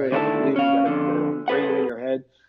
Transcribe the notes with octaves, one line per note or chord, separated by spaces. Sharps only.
D2 D#3 D4 E4 A4 A5
C#4 F5
F2 D3
G#4 A4 B4 F#5